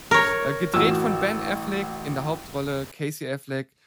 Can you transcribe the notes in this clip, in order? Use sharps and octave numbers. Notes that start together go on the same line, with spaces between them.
A#4 C#5
A1 F#4 E6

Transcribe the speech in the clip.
Äh, gedreht von Ben Affleck in der Hauptrolle Casey Affleck,